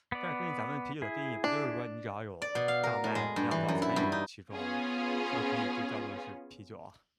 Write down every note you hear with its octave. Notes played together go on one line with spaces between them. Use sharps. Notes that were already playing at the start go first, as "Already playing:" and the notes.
B3 D5
E4 G#4
D4
D5
B2
F5
A#4
A2
G#3
G2
E3
F#2
E4
G2
D#4
B3 C#4 F4 G#4